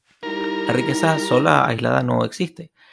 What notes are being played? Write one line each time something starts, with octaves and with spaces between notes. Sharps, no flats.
G3 D#4 E4 A#4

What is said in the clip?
La riqueza sola, aislada, no existe.